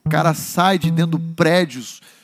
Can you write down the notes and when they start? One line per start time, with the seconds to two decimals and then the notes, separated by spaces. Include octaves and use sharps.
0.06 D#3
0.84 E3